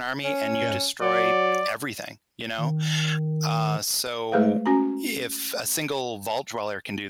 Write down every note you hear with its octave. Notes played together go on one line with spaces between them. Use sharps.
C#4
F#3 D5
D#3
G#3 A3 G#4 B4 C5 F5
C#4 F#4 G#5 A#5